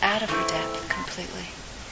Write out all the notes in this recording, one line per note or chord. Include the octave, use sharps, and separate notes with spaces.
E3 A3 C4 E4
C3